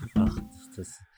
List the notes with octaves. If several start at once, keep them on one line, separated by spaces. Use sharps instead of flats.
A3
F4
C4